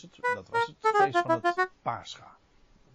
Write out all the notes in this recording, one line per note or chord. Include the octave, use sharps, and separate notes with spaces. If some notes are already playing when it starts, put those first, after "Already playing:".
B4
A#4
A4
G#4
G4
F4
E4
F4
F#4